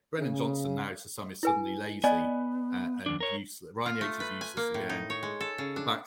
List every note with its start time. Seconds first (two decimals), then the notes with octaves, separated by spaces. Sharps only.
0.18 C#3
1.43 E4 B4 G#5
2.04 B3 D5 D#5 G#5
3.06 D#2 D4
3.20 A#4 C#5
3.86 F4
4.01 A3
4.20 B4
4.41 G#5
4.57 A#3
4.74 A2
4.89 D#4
5.10 C#5
5.23 G#3
5.40 A4
5.58 C#3
5.76 D4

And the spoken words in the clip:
Brennan Johnson now to some is suddenly lazy uh, and useless. Ryan Yates is useless again. The back